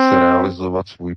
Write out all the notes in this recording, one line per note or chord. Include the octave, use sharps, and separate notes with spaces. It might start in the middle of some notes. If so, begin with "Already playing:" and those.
Already playing: C4